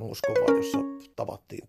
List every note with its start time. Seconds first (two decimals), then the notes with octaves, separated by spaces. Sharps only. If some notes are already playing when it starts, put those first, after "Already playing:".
0.24 C#5
0.36 B4
0.48 C#4 A#4
0.74 C#4